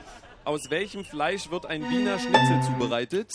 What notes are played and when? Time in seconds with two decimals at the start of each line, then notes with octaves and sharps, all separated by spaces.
1.78 B3 A#5
2.34 C3 A5